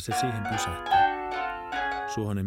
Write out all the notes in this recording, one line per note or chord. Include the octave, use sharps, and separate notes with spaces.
A#3 C#4 F4 F#5
F#5
B3 D4 F4 G#4 G5
G#5
D4 F#4 A4 G5
C4 F4 A4 F#5
C#4 F4 G#4 F#5
F#5